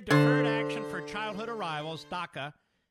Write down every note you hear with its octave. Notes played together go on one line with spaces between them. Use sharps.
D3 C5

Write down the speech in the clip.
deferred action for childhood arrivals, DACA,